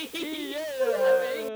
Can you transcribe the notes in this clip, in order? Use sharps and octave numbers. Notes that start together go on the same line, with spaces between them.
C5
A#4
D5
C5